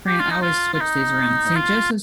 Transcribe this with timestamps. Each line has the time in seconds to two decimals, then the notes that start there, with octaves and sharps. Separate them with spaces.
0.07 G4
0.19 F4
0.31 D#4
0.42 F4
0.74 F4
0.81 D#4
1.56 F4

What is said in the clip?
Fran. I always switch these around. St. Joseph,